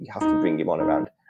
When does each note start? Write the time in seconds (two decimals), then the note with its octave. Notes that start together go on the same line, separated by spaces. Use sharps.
0.21 D#4
0.80 D#4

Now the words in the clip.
you have to bring him on around